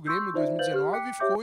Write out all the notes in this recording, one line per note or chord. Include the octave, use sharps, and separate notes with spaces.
C6 C#6 E6 G6
D#4 F4 C5 D5 E5
B4 C5 F5 G6 A6 F#7
G4 F6
G5 D6 F#6 B6 C#7
G4 C#5 E5 D6 G6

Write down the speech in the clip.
Grêmio 2019 ficou